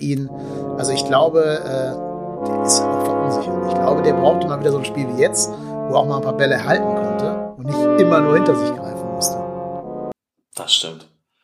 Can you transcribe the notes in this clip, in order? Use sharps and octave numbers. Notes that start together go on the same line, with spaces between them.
G#1 F#2 C#3
D2 D3 F3
G#2 G#3 C#4 F4 B4
F#2 C#3 F3 B3 F4
A2 F3 G#3
D3 F3 A3
F#2 F3 G#3 C#4
B2 G#3 D4
F#2 C#3 F3
D2 D3 F3 G#3 B3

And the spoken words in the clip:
ihn. Also ich glaube, äh, der ist auch verunsichert. Ich glaube, der brauchte mal wieder so ein Spiel wie jetzt, wo er auch mal ein paar Bälle halten konnte und nicht immer nur hinter sich greifen musste. Das stimmt.